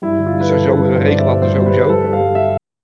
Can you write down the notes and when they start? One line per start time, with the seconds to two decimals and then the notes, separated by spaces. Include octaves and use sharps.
0.02 G2 E4
0.19 D3
0.26 F4
0.34 G2
0.41 B4
0.49 D3 A4
0.65 D3 A4
0.73 B4
0.80 G3
0.95 G2 C5
1.08 G2 D5
1.19 E5
1.27 G3
1.42 G2 C5
1.58 G3
1.66 B4
1.74 G2
1.80 B4
1.89 G3 A4
2.04 G3
2.13 F5
2.21 G3
2.35 G3 E5